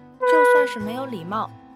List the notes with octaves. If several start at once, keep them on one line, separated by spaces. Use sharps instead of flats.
B4